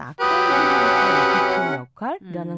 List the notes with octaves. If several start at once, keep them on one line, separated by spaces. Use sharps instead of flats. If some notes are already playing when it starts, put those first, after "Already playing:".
F#3 G4 B4 D#6
C3 C#4 F#5